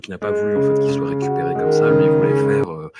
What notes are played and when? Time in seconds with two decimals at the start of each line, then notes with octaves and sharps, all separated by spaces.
0.22 G#3
0.56 C#3
0.89 C#3
1.22 F#4
1.55 D#3 G#3
1.89 C#3
2.22 C#3 C#4
2.39 G#3